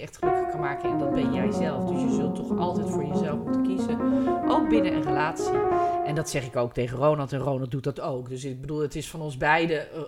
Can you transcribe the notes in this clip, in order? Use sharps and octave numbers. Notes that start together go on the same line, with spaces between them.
F4
F#4
F4
F4
D#4
C#4
C4
A#3
F#3
G#3
F#3
F#3
F3
C4
A#3
G#3
F#3
G#3
F3
F#3
G#3
F#3
F3
F#3
G#3
A#3
C4
A#3
A#3
C4
C#4
F4
D#4
D#4
D#4
C#4
D#4
F#4
G#4
F#4
G#4
F#4
F4